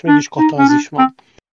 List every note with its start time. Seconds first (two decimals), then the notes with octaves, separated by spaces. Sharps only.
0.08 D4
0.39 D#4
0.59 C#4
0.69 D4
0.99 C4